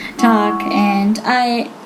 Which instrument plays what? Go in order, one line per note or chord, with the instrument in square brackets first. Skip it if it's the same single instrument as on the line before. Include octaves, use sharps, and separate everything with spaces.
[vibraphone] G#3 E4 F#5 C#6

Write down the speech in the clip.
talk, and I